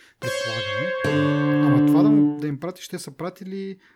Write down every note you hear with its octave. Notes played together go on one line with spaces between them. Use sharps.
C5 C#5
D3